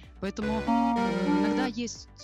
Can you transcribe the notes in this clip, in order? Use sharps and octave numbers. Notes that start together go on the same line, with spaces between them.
C#2 B4
A#3 C#4
G3 A#4
D4